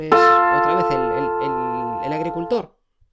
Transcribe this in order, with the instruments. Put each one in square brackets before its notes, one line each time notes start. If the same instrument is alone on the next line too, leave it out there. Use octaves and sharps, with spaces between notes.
[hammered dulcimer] F4 A4